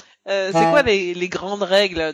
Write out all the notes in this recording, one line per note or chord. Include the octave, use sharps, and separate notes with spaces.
E3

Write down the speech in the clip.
euh, c'est quoi les, les, grandes règles?